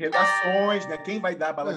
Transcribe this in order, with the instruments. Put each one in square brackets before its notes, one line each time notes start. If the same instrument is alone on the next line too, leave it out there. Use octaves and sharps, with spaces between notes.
[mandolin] G4 D5 A#5 [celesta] G5 A6 A#6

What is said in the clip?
redações, né? Quem vai dar a bala É.